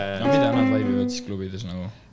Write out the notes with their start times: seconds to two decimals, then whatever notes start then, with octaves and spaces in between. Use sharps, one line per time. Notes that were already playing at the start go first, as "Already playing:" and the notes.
0.24 C#4
0.53 C4
0.82 B3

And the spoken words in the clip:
no mida nad vaibivad siis klubides nagu?